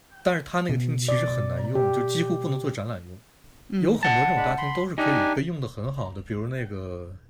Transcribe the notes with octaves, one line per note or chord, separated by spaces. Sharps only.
B2
D5
G4
F#5 A5
G#3 D4 B5
B5 C6
D4 D#4 G4 G#5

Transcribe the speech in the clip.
但是它那个厅其实很难用，就几乎不能做展览用。嗯、有很多这种大厅都是可以被用的很好的，比如那个